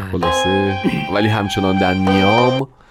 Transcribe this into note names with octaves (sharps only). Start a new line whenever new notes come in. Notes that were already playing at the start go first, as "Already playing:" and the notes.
C4 G#5
G5
G#5
G5
G5
B3 G5
C4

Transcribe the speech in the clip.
خلاصه. ولی همچنان در نیام